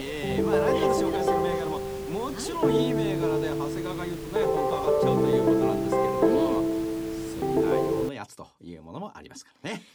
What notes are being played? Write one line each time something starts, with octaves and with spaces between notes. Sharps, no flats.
E2 D3 G3 G4
E4 A4
A4 D5
G4 C5
G4 C5
E4
G4
G4 C5
D3 C4 E4 A4
E4 A4
A4
G4 C5
G4 C5
G4 C5
A4 D5
C3 G3 C4 G4 C5
E4 A4
E4 A4
E4
G4
G4 C5
E4 A4
D3 C4 G4
E4 A4
G4 C5
E4 A4